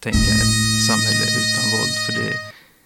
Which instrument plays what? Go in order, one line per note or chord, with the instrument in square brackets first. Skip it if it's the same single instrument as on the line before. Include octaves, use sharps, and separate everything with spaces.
[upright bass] A2 [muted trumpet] D#5